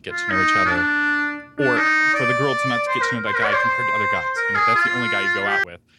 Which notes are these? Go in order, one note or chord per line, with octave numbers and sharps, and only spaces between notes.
F4
D#4
D4
D4
D#4
D5
C5
A#4
C5
A#4
D5
C5
C5
A#4
G#4
F4
G4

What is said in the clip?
get to know each other or for the girl to not to get to know that guy compared to other guys. You know, if that's the only guy you go out with,